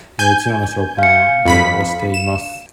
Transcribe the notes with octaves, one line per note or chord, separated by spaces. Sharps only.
G#5 G6
F5 C#7
F2 B5 B6
E7